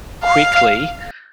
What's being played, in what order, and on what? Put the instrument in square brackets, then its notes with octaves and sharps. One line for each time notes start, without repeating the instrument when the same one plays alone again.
[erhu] F5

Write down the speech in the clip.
quickly.